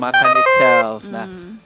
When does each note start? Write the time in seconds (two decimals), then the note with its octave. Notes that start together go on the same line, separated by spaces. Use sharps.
0.14 G5
0.24 D#5
0.35 D#5
0.46 C5